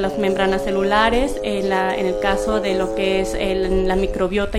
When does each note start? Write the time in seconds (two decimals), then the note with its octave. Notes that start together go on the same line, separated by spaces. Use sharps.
0.03 D3
0.14 C#3
1.09 G2
1.33 G#2
2.51 A2
2.60 G#2
2.69 A2
3.94 G#2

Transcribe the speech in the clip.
las membranas celulares, en, la, en el caso de lo que es la microbiota